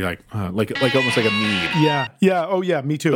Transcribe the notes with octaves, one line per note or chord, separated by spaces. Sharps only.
C#4
B4
F3 B3
C#5
B3 C#4
A#5